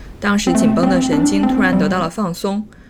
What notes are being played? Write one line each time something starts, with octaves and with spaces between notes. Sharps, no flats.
C4
A3
C4
D4
C4
G3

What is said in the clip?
当时紧绷的神经突然得到了放松，